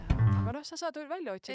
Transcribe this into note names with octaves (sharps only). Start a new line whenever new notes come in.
C3
A2
G2